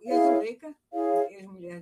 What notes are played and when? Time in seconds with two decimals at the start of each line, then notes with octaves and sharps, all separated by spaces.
0.07 E4 G#4 C#5 F5
0.93 E4 G#4 C#5 F5